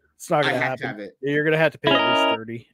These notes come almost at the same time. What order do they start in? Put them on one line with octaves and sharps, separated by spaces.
E4 C#4 D#5 A#4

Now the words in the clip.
It's not gonna have happen. to have it. You're gonna have to pay at least thirty.